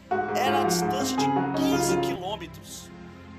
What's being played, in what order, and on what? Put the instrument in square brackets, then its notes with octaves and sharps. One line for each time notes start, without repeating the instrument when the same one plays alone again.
[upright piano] G#2 F#4
G#2
G#2 F4
F3 F#4
G#2
C4
C#3 G#4
F#3 F#4
C#4 D#4
C#3 F4
F#3 F4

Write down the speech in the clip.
era a distância de 15 quilômetros.